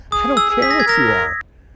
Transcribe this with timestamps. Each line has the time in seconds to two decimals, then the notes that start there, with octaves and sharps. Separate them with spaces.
0.12 G#4 D#6
0.37 E6
0.50 G#4
0.62 B6
0.71 A#6
0.80 G#6
0.87 A#4 A#6